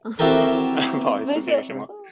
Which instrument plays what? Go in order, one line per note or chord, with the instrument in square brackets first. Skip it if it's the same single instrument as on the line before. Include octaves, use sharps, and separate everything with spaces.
[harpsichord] C4 E4 F#4 G4 A4 A#4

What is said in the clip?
嗯，不好意思，这个什么，